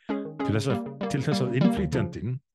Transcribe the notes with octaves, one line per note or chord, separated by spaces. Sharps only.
G#3 C#4 G#4
D#3
G#3 C#4 G#4
C#3
G3 A#3
C#3
G3 A#3
C#3
G3 A#3
C#3
G3 A#3
D#2
C#3 F3